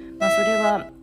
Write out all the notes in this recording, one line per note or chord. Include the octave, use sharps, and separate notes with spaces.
E5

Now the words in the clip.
まあ、それは